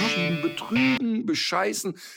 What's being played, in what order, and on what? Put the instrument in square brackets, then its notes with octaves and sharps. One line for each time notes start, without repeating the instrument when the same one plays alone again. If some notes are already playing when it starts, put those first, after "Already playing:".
Already playing: [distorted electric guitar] D3
C3